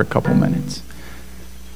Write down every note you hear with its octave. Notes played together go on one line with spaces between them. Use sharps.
D3 G3 B3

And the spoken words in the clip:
a couple minutes.